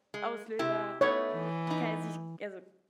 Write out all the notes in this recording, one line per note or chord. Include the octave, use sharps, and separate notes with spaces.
G#3
C3 E4 G4
A3 B3 D#4 C#5
E3
B3 D#4